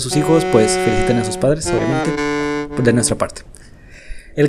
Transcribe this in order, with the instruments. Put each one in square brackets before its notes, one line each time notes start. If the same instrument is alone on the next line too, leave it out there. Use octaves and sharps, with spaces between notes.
[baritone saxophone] F#3
F3
E3
D#3
D3
D3
D3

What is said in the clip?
a sus hijos, pues feliciten a sus padres, obviamente, de nuestra parte. El